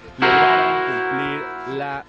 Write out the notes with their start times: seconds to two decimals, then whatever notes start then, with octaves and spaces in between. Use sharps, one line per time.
0.22 E4 F#4 A#4 C5